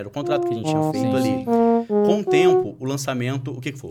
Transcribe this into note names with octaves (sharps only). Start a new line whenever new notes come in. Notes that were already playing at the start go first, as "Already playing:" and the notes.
F4
D#3
C4
A#3
G#3
F#4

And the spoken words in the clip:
Era o contrato que a gente tinha feito Sim, ali. sim. Com o tempo, o lançamento, o que, que foi?